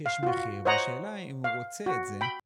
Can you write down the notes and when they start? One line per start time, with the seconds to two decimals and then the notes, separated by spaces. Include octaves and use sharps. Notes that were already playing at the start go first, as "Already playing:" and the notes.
0.06 F5
0.23 F4 F#4
0.65 C5 C#5 D#5 F#5 A#5
1.44 F5
1.86 F#4
2.21 G5 B5